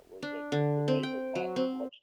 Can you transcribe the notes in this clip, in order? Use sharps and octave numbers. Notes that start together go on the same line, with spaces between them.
D4
D3
C4
G5
F#3
C4